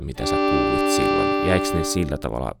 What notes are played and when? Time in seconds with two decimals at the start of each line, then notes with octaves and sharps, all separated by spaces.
0.20 D4 G4